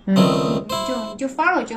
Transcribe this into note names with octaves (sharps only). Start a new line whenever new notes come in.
C#2 D#3 G3 A3 C4
E4 C5